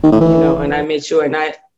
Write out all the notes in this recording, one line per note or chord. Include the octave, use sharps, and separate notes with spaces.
D#3
A2
E3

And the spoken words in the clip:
you know, and I made sure and I